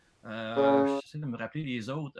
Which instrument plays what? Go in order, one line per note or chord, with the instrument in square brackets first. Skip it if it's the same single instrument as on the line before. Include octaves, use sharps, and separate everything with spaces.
[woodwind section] C#3